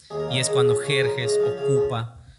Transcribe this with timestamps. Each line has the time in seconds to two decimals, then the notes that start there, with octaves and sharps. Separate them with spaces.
0.10 D#2 G#4
0.20 A#4
0.28 D#3 C#4 F5
0.38 D#5
0.47 C#3
0.65 F3 C#4
0.83 C#3 C#5
1.02 F3 C#4 A#4
1.20 C#3
1.29 D#5
1.40 F3 C#4 F5
1.57 C#3 F5
1.76 F3 C#4